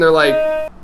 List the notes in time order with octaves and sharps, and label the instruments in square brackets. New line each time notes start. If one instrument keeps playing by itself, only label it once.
[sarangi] D#4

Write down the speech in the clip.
They're like,